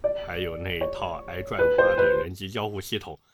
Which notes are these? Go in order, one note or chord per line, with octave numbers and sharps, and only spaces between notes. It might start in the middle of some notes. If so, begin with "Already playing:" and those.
D5
C#5
B4
C5
B4